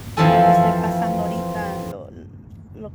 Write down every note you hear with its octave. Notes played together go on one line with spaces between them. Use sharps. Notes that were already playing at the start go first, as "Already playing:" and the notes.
F2 E3 F3 F4 A4 G#5